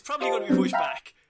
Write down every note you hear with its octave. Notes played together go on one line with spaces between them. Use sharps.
F4 G4 C5 D#5 A5
F#3 G3 B3 C4 D4
E5 F5 G5 A#5 B5 F6